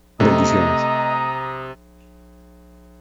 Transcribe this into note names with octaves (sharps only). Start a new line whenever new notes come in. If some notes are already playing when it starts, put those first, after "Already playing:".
C3 A3 D#5 A#5 D#6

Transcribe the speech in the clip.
Bendiciones.